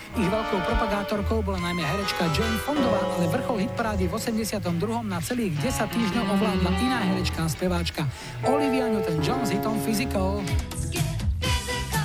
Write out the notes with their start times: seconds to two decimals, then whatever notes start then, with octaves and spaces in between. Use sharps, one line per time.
0.14 A#3 D4 A4 D5 D#5
1.58 C6
1.80 G3 D#5
2.03 F#3 G#4 B4
2.24 G3 E6
2.41 F3 G4 B4
2.76 G#2 F#3 E4
5.59 C#3
5.92 F3
6.12 G3
6.42 F#3
6.72 G4
6.95 B1
8.43 A4 E5 G5
9.18 C#3 F4